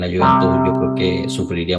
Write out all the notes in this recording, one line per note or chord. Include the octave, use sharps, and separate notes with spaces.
C3 G3